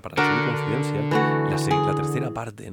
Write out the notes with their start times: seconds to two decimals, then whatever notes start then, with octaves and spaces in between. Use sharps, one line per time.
0.17 D3 D4 F#4 A#4
1.11 E3 A3 F#4
1.71 G#4